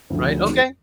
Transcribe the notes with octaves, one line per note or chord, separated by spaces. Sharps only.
D2 C#3 F3 A3
D#3 G#3 C4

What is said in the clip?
right? Okay,